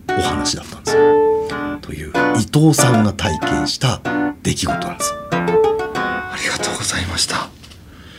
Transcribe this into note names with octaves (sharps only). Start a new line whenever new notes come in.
F#4
B2 G#3 D4
B2 G#3 D4 A4
B2 G#3 D4
B2 F#3 B3 D4 F4 B4
B2 F#3 B3 D4 F4 D5
F5
A5
B2 F#3 B3 D4 F4
B2 F#3 B3 D4 F4
F2 F3 F5
D5
F2 F3 B4
A4
G#4
F#4
F2 F3 G#3 B3 F#4
F3 G#3 B3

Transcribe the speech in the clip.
お話だったんです。という伊藤さんが体験した出来事なんです。ありがとうございました